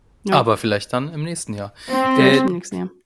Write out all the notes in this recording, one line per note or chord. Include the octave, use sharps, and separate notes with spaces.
C4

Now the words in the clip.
Ja. Aber vielleicht dann im nächsten Jahr. Vielleicht äh, im nächsten Jahr.